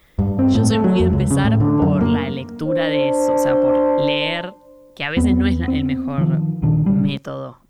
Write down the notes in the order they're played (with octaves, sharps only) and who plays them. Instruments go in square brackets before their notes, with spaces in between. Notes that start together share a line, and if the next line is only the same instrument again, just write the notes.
[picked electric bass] G2
C4
A2
A3
F#3
F2
C#2
C#3
A2
D3
F#2
A#3
[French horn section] D4 C5
[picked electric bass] E2 B3 C4
B3 C4
D#3 F3
A#1 A#2 D#3 D4
G3